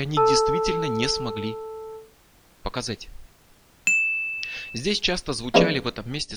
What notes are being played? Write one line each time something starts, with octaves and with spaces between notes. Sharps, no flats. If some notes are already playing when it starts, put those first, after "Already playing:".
A4 A5 E6
E7
F3 G#3 A3 B3 C#4 D4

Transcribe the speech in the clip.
они действительно не смогли показать. Здесь часто звучали в этом месте